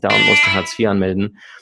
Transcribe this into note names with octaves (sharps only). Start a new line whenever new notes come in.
D4
E4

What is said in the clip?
da und musste Hartz IV anmelden